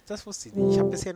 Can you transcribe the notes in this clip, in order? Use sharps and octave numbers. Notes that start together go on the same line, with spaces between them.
F2 C3 G3